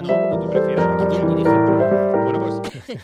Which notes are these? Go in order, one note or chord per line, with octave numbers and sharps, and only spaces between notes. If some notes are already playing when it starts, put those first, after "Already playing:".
Already playing: F3
G3 C5 E5
E2 A#4 D5
D5
G3 A4 C5
F2 A#4 D5
G3
E3
A2 A#4 D5
G3
C5 E5
G3
A2 G4 A#4
G3